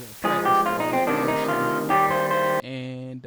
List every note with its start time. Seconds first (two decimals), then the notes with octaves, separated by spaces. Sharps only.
0.24 G#2 F3 G#3 G#4
0.45 G4
0.66 F4
0.80 D#4
0.93 C4
1.07 D2 C3 D#3 D4
1.28 D#4
1.49 F4
1.90 D#2 D#3 G3 G4
2.10 C5
2.31 C5